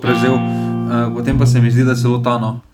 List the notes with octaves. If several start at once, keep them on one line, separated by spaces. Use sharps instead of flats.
A#2 F3 G4
B2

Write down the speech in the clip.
prevzel. Uh, Eh, potem pa se mi zdi, da je zelo tano.